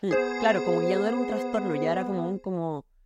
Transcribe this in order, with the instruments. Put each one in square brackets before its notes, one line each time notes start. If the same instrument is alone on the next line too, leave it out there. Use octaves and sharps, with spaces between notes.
[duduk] B3 [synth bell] G#4 C5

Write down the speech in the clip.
Mm, Claro, como que ya no era un trastorno, ya era como un, como,